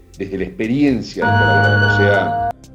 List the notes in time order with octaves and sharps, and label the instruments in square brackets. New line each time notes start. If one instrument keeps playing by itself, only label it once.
[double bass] G#2 [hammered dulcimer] A#3 [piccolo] F#6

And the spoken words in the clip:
desde la experiencia del colaborador. O sea,